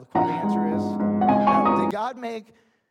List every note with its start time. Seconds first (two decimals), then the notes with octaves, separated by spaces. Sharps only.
0.15 A#1 F#5 A#5
0.43 G#3
0.72 G#2
1.00 G#2
1.21 F#5
1.28 C#3 D#5 G#5
1.47 G#5 C#6
1.56 C#4
1.65 A#5 D#6